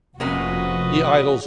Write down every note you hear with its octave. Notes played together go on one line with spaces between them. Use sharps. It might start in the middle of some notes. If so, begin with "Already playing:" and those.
F1 C3 F3 A#3 C#4 F#4 B4 D#5